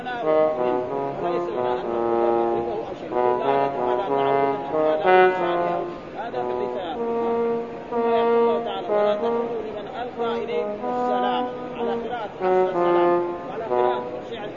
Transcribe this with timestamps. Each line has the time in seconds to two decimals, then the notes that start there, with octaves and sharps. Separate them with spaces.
0.23 D#3
0.56 B2
0.87 C#3
1.19 F3
1.52 B2
1.83 A#2
3.12 B2
3.44 C#3
3.76 B2
4.07 C#3
4.72 D#3
5.04 F#3
5.36 F3
6.32 B2
6.96 A#3
7.92 A#3
8.88 G#3
9.20 A#3
10.17 A#3
10.49 G#3
10.81 B3
11.77 A#3
12.41 F#3
12.73 F3
13.68 B2